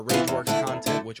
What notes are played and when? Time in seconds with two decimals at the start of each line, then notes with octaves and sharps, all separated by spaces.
0.09 E3 B3 F4 G#4
0.27 E2
0.47 D3 A3 E4
0.67 E2
0.86 D3 A3 E4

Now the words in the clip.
Rageworks content, which